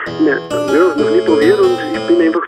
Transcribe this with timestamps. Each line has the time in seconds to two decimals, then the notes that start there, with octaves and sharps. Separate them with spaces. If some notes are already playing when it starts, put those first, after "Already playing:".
0.07 E2
0.51 D4
0.68 C#4
0.98 A2
1.28 A2
1.42 B3
1.63 C4
1.94 A2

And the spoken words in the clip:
ja, noch nie probiert und ich bin einfach